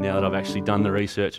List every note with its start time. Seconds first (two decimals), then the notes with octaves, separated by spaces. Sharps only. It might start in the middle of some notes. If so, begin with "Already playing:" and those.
Already playing: C3 D4
0.18 G3
0.48 D3
0.78 D3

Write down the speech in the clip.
now that I've actually done the research